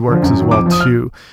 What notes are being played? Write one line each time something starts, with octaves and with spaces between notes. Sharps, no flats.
D3 F3
F#2
D#3 F#3
F2 D6
F3
D#6
F6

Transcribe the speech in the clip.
works as well, too.